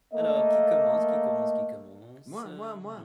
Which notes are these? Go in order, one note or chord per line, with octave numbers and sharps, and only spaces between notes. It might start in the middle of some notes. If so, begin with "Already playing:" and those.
A3 A#3 D#5